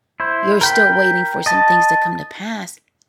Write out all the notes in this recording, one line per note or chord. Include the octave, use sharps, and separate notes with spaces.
E4 C5
A#4 G5 B5
D#5 A5